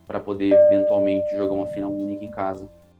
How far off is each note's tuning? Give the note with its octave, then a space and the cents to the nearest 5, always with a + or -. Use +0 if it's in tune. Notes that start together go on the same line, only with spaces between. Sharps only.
D5 +30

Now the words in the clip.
para poder eventualmente jogar uma final única em casa.